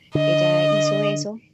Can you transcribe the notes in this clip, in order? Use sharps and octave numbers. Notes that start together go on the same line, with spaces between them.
D3 D#5